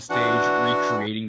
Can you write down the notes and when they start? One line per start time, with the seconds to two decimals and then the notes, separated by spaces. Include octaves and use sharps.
0.10 E3 D4 F#4 F#5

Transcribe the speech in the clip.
stage recreating